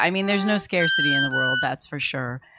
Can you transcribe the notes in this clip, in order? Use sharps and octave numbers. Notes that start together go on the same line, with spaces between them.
G4
G6
F#6